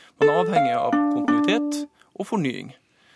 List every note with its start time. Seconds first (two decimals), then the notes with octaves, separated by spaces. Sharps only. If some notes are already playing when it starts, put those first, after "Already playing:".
0.22 A4
0.56 F5
0.92 D4
1.28 D4